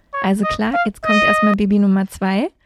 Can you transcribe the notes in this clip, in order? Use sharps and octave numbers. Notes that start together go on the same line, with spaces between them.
C#5
D#5
F5
D#5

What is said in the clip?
Also klar, jetzt kommt erstmal Baby Nummer zwei.